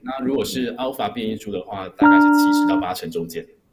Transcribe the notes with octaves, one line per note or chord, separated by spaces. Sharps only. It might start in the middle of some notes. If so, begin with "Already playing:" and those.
D4 A#5 F6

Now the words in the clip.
那如果是 Alpha 变异株的话，大概是七十到八成中间。